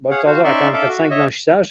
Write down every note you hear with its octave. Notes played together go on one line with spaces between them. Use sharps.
G#4 C#5 F5 F#5
F#4 C5 F5
C#4 D#4 D5 E5 C6 C#6
A4 E5 F5 D6
F#4
C#5 D#5 E5